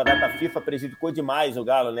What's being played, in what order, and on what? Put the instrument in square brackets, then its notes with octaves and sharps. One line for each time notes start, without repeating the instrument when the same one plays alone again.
[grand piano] G#6 A6 C#7 G7